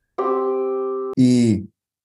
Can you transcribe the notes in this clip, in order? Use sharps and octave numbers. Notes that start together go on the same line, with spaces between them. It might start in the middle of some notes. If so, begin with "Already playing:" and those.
C4 G4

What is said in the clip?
Y